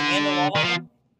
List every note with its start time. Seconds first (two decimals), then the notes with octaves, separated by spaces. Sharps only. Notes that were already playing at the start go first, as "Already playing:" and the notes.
Already playing: D3
0.55 D#3
0.64 F3